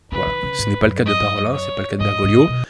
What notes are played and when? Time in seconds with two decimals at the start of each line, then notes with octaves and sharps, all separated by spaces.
0.11 C#3 B4
0.27 D#3
0.43 C#3
0.59 G#2
0.83 F#2
1.06 D#5
1.53 C#5
2.00 G#2 D#5
2.23 G#2
2.47 B2